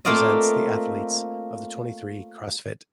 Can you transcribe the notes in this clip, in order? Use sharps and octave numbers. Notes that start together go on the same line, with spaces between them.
A3 A#3 C4 F4 D5 D#5